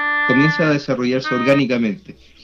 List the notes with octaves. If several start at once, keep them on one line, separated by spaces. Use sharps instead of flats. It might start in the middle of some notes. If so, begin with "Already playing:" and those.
Already playing: D4
D#4